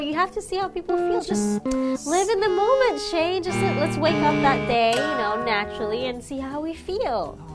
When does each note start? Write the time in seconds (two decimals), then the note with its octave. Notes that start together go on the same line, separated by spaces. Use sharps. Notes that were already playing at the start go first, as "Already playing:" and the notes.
0.89 F4
1.31 G#3
1.66 C4
2.40 G#4
3.48 A#2 G3
4.04 D3 G#3 D4
4.93 G#3 F#4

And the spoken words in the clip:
You have to see how people feel. Just live in the moment, Shane. Just let, let's wake up that day, you know, naturally, and see how we feel.